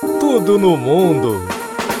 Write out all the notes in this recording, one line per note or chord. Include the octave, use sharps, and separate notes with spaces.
D#4 G4
D#4 G4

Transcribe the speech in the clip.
Tudo no Mundo